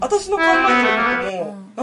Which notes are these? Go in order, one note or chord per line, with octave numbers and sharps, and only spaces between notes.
E4
C4
B3
A3
A#3
B3